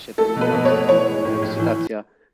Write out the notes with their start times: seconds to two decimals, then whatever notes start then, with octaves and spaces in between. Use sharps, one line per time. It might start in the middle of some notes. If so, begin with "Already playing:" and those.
0.18 A3 A4
0.36 B2 B4
0.54 B2
0.65 C#5
0.71 A3
0.89 E3 C#5
1.07 G#3
1.25 A2
1.43 A2
1.59 E3